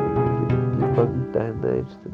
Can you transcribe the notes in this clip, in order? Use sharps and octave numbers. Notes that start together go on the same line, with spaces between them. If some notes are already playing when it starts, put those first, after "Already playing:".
Already playing: E4 G#4
B2 G#4
B2
C#3 G4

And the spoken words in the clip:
ninguém ouviu ninguém a internet, tá